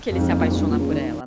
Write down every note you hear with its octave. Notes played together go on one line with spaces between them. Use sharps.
F2
G#2
A#2
A#2
G#2
G2
A#2
C#3
D#3